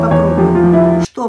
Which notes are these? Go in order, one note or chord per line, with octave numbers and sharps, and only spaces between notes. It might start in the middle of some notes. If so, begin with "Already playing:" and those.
Already playing: E2 E3 C#5
E2 C#5
F3 G4
F4
F3
E4